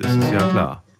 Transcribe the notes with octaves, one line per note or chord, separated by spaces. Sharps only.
B2
D#3
F#3